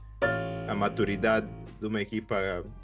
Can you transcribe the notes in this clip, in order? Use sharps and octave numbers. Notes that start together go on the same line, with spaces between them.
A1 F4 C#5 F6 A6